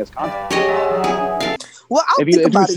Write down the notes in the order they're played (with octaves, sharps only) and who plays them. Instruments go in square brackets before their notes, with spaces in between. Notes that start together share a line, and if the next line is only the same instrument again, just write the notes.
[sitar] G2 D5
[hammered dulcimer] C#3 F#5 [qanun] G4 C#5 D#5 [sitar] G#4
[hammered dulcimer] D3 E5 A#5 [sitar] G#3
[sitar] F#3 [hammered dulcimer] G#4
[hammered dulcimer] E3 [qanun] G#4
[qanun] A4 F5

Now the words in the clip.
It's content. Well, I'll if you, think about it.